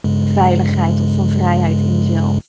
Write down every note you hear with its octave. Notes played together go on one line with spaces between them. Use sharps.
G2 C#3 G#3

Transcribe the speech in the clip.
veiligheid of van vrijheid in jezelf.